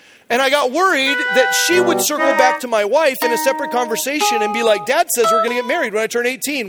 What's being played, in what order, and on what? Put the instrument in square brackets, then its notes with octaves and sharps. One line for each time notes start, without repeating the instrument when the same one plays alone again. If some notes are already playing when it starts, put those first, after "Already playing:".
[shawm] B4
[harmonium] G5
B2 G3
[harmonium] C#4 E4 D#5 [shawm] D#4
[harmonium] D5 A#5
[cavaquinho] D#4
G#4
E5
B4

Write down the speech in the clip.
And I got worried that she would circle back to my wife in a separate conversation and be like, Dad says we're going to get married when I turn 18,